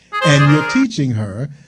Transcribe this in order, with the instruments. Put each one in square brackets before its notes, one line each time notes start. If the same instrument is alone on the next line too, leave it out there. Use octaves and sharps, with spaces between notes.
[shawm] G#4
C5
D5
G#4
A#4